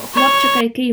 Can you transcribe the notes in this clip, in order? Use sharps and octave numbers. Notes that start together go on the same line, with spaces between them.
C#5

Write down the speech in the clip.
хлопчика, який